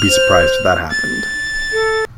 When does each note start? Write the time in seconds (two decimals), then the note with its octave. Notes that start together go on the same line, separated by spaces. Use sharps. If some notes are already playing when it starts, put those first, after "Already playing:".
Already playing: F6
0.08 C5
0.91 A6
1.72 A4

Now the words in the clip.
be surprised if that happened